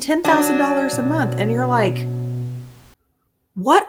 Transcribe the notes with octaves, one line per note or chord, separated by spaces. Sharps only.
F#3 D4
B2 C#4